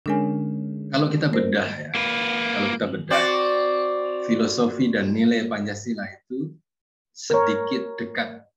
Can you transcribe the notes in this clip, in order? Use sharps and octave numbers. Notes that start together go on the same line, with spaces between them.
D3 G#3 C#4 D4 A#4 G#5
A#4 C5
A#3 B4
C4 F#4 D5
A#4 C#5